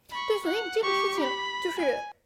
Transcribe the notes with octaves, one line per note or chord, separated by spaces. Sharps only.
B5 C#6
F#5
G4 C#6
B5
G#5